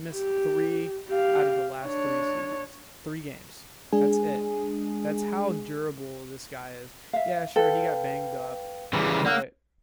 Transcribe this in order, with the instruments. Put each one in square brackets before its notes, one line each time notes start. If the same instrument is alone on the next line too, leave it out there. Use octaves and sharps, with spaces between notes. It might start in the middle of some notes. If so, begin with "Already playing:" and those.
[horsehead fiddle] G4
G4 F5
D4 C#5
[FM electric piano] G#3 D4 G#4 G#5
[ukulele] E5 F5
[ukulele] A4 [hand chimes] B4 F5 G5
[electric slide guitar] C#3 E3 G3
[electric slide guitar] A#3 [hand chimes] F#5 E6 F#6